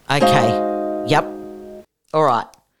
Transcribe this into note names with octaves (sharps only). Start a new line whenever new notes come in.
G#3 D#4 F#4 C5 D#5 F5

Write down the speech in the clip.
Okay. Yep. All right.